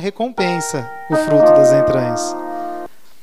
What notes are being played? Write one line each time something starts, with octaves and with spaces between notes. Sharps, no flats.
A#4 G5
D#4
F3 A#3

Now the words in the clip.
recompensa o fruto das entranhas.